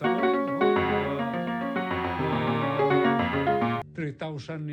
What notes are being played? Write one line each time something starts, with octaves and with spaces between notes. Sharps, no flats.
A#3 F#4
C#4 F#4
C#4
C#4
G#3 F#4
F2
G#3
C#4
A#3
F3
A#3
C#4
F#3 F#4
F2
F2
C3
A#2
A#2
C#4
C#4 G#4
C#3 F#4
A#3
F2
C#3
G#3 F4
A#2